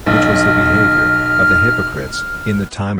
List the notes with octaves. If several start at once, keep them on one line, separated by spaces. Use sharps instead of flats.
B1 F6